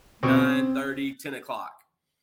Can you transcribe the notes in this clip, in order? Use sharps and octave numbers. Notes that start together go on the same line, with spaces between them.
B2 C4